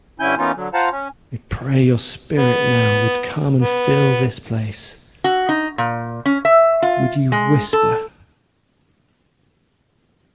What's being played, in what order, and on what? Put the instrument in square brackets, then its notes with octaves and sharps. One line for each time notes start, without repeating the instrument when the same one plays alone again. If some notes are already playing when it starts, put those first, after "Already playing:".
[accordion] G2 D3 C#4 E4 G#5 G6
E3 A#3 B3 C#4 D#4 F4
D3 F#3
F4 C5 F5 F#5 A5 A#5
C#4
[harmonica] B3
B3
[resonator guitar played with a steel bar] F#4
D#4
A#2
C#4
E5
F4
G#3
A4